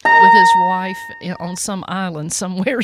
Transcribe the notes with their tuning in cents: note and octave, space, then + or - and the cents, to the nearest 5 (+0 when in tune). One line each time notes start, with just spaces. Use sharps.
A#5 -20